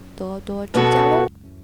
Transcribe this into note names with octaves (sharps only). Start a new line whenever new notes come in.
B2 B3 F#4 A4